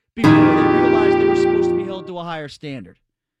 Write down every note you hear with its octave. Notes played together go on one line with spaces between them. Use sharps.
F2 A#2 D#3 D#4 E4 G4 G#4